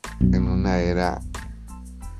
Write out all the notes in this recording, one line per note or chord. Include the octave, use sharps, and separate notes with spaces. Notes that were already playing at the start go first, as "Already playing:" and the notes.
B1 F#2